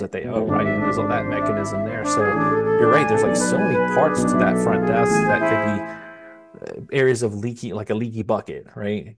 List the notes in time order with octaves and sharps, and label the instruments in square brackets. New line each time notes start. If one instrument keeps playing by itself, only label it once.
[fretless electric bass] B2
A2
[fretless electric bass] G#1 G#2 [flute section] D4
[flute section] E5
D4
D4
C5
D4
E5
E4
E5
C5
D4
G#4
[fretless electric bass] A1 A2 [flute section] D4
[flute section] A4
A4
D4
G#5
[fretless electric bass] C3 [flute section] A4
[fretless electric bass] B1 B2 [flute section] D5
[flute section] B4
G#5
B4
G#4
D4
[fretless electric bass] B1 B2 [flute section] D4
[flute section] E5
A4
F4
G#4
G#4
[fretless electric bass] A1 A2 [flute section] G#5
[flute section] C5
E4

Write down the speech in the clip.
that they owe, right? And there's all that mechanism there. So you're right. There's like so many parts to that front desk that could be uh, areas of leaky, like a leaky bucket, right?